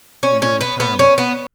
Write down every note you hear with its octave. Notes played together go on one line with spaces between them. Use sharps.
C#4
C#4
B3
B3
C#4
B3